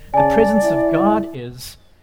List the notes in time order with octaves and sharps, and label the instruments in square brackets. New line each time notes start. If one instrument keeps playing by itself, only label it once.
[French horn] C#3 [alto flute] D5 [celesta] G#5 A5
[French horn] E4